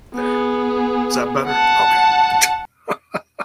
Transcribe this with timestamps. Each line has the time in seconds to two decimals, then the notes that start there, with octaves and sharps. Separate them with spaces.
0.14 B3 G#4
1.46 F#5 A5